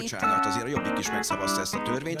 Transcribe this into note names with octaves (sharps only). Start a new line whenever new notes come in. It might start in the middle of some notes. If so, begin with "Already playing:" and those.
C#4 F#5 A5 E6
A#3 C4 D4 D#4
A3 F#4 G#4
G3 D4 E4
G#3 B3 D#4